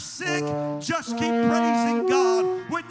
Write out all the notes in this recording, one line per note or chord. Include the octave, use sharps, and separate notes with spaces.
D3
A#3
F#4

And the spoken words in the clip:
sick, just keep praising God. When